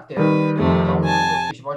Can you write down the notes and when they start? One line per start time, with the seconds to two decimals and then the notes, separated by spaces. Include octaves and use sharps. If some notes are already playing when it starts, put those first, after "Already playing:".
0.17 D#3 G3 B4
0.57 F2 C3 A3
1.04 G#5 A5